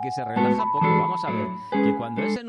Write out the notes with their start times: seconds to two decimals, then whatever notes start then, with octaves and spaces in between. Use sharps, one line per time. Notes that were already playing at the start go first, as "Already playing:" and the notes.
Already playing: F#5 G#5
0.36 A2 G#3 B3 F#4 B4 A5
0.59 B5
0.77 A5
0.81 E3 G#3 D4 F#4 A4 B5
1.27 A2 F#3 A3 D4
1.72 G#3 C#4 G#4 B4 G#5
2.17 G#3 D4 A4